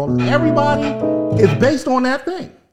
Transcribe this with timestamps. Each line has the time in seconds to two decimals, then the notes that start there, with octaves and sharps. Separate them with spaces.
0.07 B2
0.39 A3 E4
0.69 A3
1.01 D#4 G#4 B4 D#5
1.32 A2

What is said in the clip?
everybody is based on that thing,